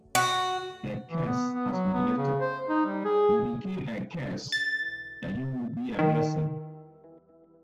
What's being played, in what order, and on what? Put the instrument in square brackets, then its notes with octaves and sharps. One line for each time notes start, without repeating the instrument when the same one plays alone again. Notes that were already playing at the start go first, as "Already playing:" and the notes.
[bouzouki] F#4
[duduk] E3
B3
B3
F#3
B3
C#3
C5
D#4
G3
G#4
[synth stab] A6
D#3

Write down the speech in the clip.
the curse has been lifted. He became a curse that you will be a blessing.